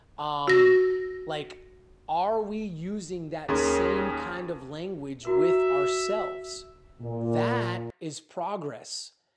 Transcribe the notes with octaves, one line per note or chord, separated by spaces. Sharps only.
F#4 A#6
D#2 C#4 G#4 A#4 C6
E4 F#4 A#4 E5
A#2